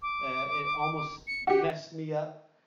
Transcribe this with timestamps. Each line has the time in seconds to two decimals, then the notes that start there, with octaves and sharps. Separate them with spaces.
0.02 D6
1.27 C#7
1.47 F#4 G4 C#7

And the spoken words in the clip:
Uh, it almost messed me up.